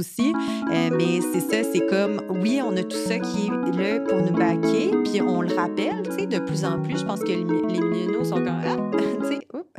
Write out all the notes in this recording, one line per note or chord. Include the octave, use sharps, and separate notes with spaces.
A3
C#4 E4
A3
C#4 E4
B3
D#4 F#4 B4
B3
D#4 F#4 B4
C#4
E4 A4 C#5
C#4
E4 A4 C#5
G#3
D#4 G#4 C#5
G#3
D#4 G#4 C#5
A3
D#4 A4 C#5
A3
D#4 A4 C#5
F#3
B3 E4 B4
F#3
B3 E4 B4
C#4
E4 A4 C#5
C#4
E4 A4 C#5
E3
A3 C#4 E4 A4
E3
A3 C#4 E4 A4
G#3
B3 D#4 G#4
G#3
B3 D#4 G#4
G#3
D#4 F#4 A4 C#5
G#3
D#4 F#4 A4 C#5
F#3
C#4 E4 B4
F#3
C#4 E4 B4
D#3
F#3 C#4 F#4 B4
D#3
F#3 C#4 F#4 B4
A3
D#4 A4
A3
D#4 A4
A3
E4 G#4
A3
E4 G#4
E3
B3 F#4 B4
E3
B3 F#4 B4
G#3
C#4 E4 G#4 C#5
G#3
C#4 E4 G#4 C#5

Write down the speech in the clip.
aussi. Euh, mais c'est ça, c'est comme, oui, on a tout ça qui est là pour nous baquer, puis on le rappelle, tu sais, de plus en plus. Je pense que les milléniaux sont comme, ah, tu sais,